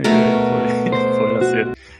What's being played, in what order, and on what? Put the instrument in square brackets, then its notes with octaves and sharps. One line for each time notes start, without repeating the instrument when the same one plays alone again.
[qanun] B2 A3 A#4
[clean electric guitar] C5
F#4